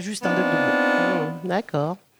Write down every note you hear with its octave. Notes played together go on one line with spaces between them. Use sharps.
B3 C4 D4 D#4 F4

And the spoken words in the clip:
juste un doc de bio Mhm. D'accord.